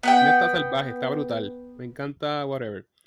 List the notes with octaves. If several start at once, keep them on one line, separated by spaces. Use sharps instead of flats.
B3 F#5 G5